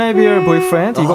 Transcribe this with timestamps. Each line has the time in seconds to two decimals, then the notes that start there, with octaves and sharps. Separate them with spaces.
0.14 F#4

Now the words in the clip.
I be your boyfriend? 이거